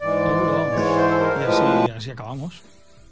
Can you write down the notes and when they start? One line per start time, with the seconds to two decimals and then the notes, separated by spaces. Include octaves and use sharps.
0.01 G#2 E3 G#3 D5
0.72 G#2 E3 G#3 C#5
0.96 C5
1.10 A4
1.19 A#4
1.43 A2 F3 G#3 B4